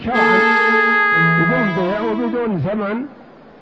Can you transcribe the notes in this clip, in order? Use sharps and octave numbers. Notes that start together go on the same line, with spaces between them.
A#3 G#4 A4
E3
E4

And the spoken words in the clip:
شرعا بدون بيع وبدون ثمن